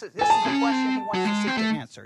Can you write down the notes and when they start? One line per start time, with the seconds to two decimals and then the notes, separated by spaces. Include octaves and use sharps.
0.19 A4 G#5
0.30 G#4 A5
0.46 C4
0.50 C#4
0.72 C4
1.14 F#3
1.25 G#3
1.47 C4
1.57 A3